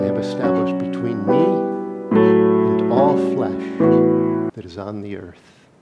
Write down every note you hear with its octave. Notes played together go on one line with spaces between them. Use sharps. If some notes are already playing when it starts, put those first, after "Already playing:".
Already playing: B2 G3 B3 D4
F#3 C#4 F#4
G3 B3 E4 G4 B4
A2 F#3 A3
G3 C#4 F#4
A2 E3 B3 F#4